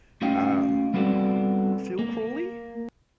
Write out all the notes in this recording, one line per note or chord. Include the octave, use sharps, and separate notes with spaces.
A3 C#4 F#4 D#5 F5 G5
G3 B3 C4 F#4 A4 D5
A#3